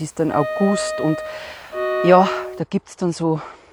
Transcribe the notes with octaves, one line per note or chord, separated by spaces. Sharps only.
D#5
F#4 D#5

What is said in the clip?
ist dann August und ja, da gibt es dann so